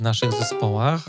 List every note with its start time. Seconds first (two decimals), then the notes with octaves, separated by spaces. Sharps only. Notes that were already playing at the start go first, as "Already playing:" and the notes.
0.22 B4
0.32 G#4
0.42 F5
0.51 G4